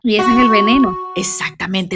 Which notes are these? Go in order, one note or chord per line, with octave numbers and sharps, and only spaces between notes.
F#4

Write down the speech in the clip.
Y ese es el veneno. Exactamente.